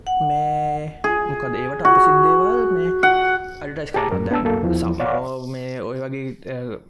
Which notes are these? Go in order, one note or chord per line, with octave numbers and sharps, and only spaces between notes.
F#5
G#4
F#4
F#5
G4 G#4 A5 A#5 D6
F#2 A#4
B3 D4 A5 E6
C2 F#2 F#3 A#3 A4
E2 E3 F3
C#5 D5 F5 F#5